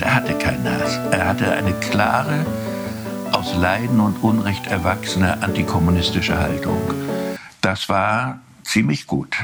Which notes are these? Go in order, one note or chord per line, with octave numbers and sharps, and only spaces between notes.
B2 E5
A3 D4
B2
A3 D4
D5
B2 E5
A3 D4
B2
A3 D4
A2 D5
G3 B3
A2
G3 B3
A2 C#5
G3 B3
A2
G3 B3
B2 E5
F#5
G3 B3 D4 G5
B5
B2
G3 B3 D4
B2
G3 B3 D4
B2 A5
G5
G3 B3 D4 F#5
G5
A2 B4
F#3 A3 D4
A2
F#3 A3 D4
A2 A4
F#3 A3 D4
A2
F#3 A3 D4
C#3 C#5
F#3 A3 C#4
C#3
F#3 A3 C#4